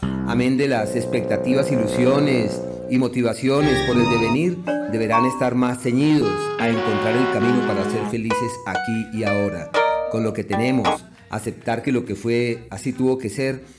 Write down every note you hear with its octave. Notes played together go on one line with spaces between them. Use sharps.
C2
B1 C5
C#2 G4 G#6 A#6
G1 E2 A#5 D#6
D4 C#5 D5
A#5 C#6
G#4
A#3
F#4 G4 C#5
D2 G#2
B4
F#5
D5
A#3 A#4 D5 D#5
G3
D3 D#3 G#4 C#6